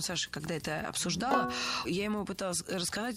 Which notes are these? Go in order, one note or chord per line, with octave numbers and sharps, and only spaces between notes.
B3 F#4